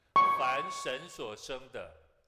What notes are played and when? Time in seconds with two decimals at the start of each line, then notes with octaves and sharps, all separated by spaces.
0.16 C#6